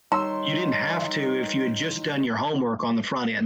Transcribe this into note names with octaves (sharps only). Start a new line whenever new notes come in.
D#3 G3 D#4 C#5 A#5 C6 E6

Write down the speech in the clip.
you didn't have to if you had just done your homework on the front end